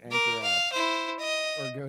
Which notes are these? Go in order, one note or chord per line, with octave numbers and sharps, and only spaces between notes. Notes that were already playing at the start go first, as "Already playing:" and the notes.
A#4 D6
F5
E4 C5
D#5